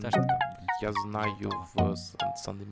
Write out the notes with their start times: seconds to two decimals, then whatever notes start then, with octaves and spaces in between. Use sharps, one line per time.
0.13 C3 F#3 C#4 D#5 F#5
0.29 F#5
0.41 F5 G#5
0.68 F#5 A#5
0.95 A#5 C#6
1.23 G#5 C6
1.51 G#5 C6
1.78 F#2 F3 A#3 D#5 F#5
2.20 F5 G#5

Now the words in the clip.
Це ж така. принципі, Я знаю готова. в Sunday